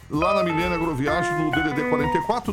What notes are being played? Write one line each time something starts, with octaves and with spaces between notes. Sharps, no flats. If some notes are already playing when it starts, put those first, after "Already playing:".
D#5
A4
F4
F#5
B3
A#5